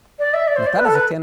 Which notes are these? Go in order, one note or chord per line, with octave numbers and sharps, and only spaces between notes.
D5
E5
D5
C5
D5
B4
A4
B4